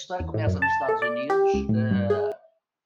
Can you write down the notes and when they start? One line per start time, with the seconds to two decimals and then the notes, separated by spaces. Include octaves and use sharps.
0.20 E2
0.34 A2
0.47 F#2
0.62 A5
0.89 A4
1.02 D5
1.30 G4
1.54 C#2
1.69 A2
1.91 G2
2.10 G#4